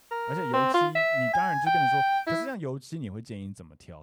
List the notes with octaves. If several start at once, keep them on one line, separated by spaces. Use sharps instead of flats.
A#4
C4
F4
E5
G#5
G5
E4